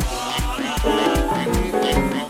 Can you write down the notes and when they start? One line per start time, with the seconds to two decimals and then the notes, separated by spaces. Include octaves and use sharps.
0.84 A3 A#3 D4 D#4 G#4
1.04 C#4 D4 E4 G4 B4 G#5
1.28 A#1 A5
1.46 G#2 F3 A#3
1.72 G#3 A3 B3 C#4 F#4 G#4
1.96 C#3 F#3 G3 C4 A#5 C7